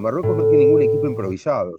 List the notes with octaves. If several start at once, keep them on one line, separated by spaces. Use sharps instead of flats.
A2